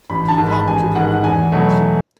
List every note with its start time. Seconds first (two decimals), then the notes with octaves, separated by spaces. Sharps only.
0.10 A1 B5
0.28 A5
0.38 G#2 D#3
0.47 B5
0.67 A1 G#5
0.95 G#2 D#3 F#5
1.24 E2 G#5
1.52 B2 F#3 A3